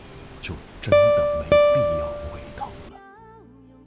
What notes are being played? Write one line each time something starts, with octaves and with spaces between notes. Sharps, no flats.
D5
D5